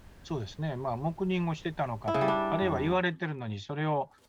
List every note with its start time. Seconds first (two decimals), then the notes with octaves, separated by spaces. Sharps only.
2.08 E4
2.14 C#3
2.21 G3
2.28 D4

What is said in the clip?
そうですね、まあ、黙認をしてたのかという、あるいは言われてるのに、それを